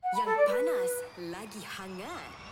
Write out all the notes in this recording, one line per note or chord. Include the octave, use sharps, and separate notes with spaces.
F#5
B5
A4
D5
B4